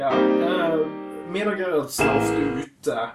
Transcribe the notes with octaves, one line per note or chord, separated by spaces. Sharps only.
G3 A#3 C4 D#4 G4
A1 A#3 E4 G#4 A#4 E7